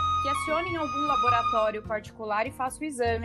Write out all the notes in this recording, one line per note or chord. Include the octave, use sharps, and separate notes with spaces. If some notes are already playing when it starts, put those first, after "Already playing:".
Already playing: D#6
C#6
D#6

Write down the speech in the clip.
que acionem algum laboratório particular e façam o exame.